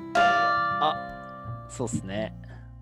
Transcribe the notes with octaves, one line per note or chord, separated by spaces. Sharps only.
D5 F5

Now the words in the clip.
感じは。あそうっすね。